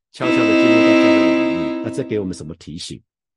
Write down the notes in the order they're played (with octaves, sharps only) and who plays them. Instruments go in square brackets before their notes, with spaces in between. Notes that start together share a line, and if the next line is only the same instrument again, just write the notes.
[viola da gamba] C4 D#4 E4